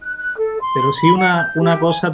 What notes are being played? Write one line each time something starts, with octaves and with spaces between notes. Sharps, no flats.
F#6
F#6
A4
C6
B5
F#5
G6
G4
G#5